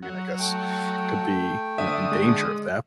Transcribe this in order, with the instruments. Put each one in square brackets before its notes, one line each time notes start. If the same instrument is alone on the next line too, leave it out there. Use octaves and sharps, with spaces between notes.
[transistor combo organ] F#3
[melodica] A3 G5
[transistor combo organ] D3 D#6 [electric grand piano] E5
[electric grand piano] G#3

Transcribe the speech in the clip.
mean, I guess could be, you know, in danger of that.